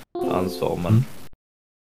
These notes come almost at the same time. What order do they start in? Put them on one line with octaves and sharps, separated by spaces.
F4 F#4 C4 A4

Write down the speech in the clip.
ansvar men Mm.